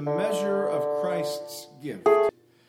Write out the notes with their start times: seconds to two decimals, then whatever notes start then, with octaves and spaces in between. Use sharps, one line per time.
0.07 D3
2.06 A3 G#4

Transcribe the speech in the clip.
measure of Christ's gift.